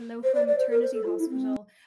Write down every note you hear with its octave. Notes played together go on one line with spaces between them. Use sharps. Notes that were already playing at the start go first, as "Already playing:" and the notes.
C5
D5
D5
C5
A#4
C5
A4
F4
E4
C4